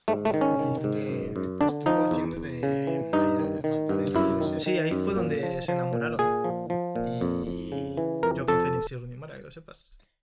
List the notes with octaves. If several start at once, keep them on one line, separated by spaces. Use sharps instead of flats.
G#2 A3
A3
D#3
C#4
D#3
G#2
F#2
F#2
D3 D4
F3 D#4
E2
E2
C#3
E3
G2 D#4
D#3
D#3
G2
F#2 E4
D#3
D#3
F#2
A#2
F3
F3
A#2
A#2 G#4
F3
F3
A#2
F2
F2
C#3
E3
F2 A#4
F2 A4